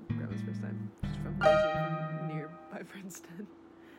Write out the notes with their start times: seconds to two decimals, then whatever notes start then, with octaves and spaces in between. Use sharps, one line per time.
0.09 A2 D#3 A#3
0.30 A2 G3
1.02 D#1 D3 G3
1.41 D#5 G5 F6
1.74 D#3 E3